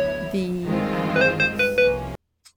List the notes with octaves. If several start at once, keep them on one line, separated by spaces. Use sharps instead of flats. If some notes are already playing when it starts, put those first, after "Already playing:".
Already playing: D2 D3 F#3 B3 E4 C#5
G2 D#3 G#3 C4 F4
B4
C5
C5
B4
C2 C3 F3 A#3 C#4 B4